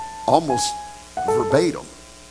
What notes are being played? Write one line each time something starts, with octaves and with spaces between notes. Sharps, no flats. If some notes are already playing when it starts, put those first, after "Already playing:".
Already playing: A5
G#5
F#5
A4
A4
A4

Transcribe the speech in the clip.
almost verbatim